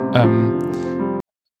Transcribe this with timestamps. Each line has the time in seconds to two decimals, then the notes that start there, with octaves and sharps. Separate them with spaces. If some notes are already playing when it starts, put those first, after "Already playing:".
Already playing: A1 C3 C4
0.08 G3
0.23 F1 F3
0.38 F1
0.54 D3
0.69 F2
0.85 C4
0.99 G3